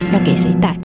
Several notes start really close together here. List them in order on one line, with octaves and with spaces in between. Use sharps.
F3 G#2 B2 F#3